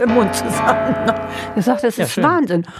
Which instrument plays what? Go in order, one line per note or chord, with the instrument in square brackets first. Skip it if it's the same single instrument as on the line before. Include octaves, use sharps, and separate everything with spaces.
[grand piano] F#1 B1
[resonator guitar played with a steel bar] D3 A3 [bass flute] E5
[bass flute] D5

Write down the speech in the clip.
im Mund zusammen. Er sagt, das ist ja, Wahnsinn.